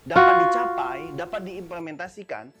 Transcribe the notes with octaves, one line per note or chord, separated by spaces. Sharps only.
F4 F#4